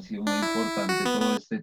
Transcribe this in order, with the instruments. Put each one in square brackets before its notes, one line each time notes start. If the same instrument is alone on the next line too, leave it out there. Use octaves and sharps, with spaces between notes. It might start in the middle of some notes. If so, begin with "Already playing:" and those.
[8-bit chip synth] D4
E4
F#4
B3
B3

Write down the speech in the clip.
sido muy importante todo este